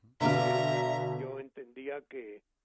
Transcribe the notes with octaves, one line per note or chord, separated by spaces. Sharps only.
B2 D3 B4 D5 E5 F5 A#5